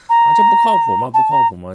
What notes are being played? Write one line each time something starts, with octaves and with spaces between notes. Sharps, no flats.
A#5
A5
A#5